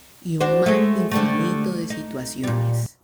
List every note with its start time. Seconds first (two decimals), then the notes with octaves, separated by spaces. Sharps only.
0.40 D4 F#4 C5
0.66 G#3 A3
1.11 D3 G3 A3
1.90 D#4
2.44 A#2 G3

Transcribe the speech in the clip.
y un mar infinito de situaciones.